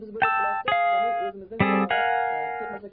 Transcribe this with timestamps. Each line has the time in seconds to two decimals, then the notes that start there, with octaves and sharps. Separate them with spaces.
0.22 G5 A5 E6
0.68 G#4 F5
1.60 G3 C4 G#4 A4
1.90 A#4 F5 F#5 G#5